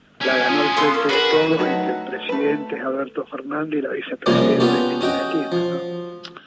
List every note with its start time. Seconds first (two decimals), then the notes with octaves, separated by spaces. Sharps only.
0.21 C#4 D4 G#5
0.49 F4 D#6
0.77 B3 A4 F5 C6 D#6
0.94 A#3 C#4 A#4
1.09 D4 F#4 G#4 B4
1.58 F#3 A3 D#4 F#4 B4
2.29 A3 B4
4.26 F#2 C3 F3 G3 A#3 C#4
4.60 B3 C#4 F4 G4 A4
5.01 C#4 F#4 D#5 G5
5.52 F3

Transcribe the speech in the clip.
la ganó el frente de todos y que el presidente es Alberto Fernández y la vicepresidenta es Cristina Kirchner, ¿no?